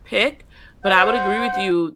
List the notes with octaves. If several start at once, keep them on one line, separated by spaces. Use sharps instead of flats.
C5 F#5 G6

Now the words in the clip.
pick, but I would agree with you.